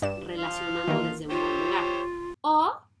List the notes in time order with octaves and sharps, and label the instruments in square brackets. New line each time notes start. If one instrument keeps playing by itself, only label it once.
[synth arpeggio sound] G2 D5 E7
[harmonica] F3 F4
[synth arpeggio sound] D#3 E3 A#3
[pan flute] F4 [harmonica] G4 C5 C#5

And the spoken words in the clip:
relacionando desde un buen lugar. O